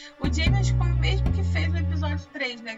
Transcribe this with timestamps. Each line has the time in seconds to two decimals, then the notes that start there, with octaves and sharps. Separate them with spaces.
0.24 D#2
0.46 B1
1.26 F2